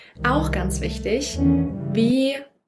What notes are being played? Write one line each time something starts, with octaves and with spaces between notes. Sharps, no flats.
C2 D#3
A3
E2 D3 D#3 C#4
G2 C#3 E3 G3